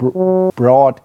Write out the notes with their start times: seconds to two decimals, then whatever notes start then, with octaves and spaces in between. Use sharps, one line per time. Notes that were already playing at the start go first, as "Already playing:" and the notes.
0.16 F#3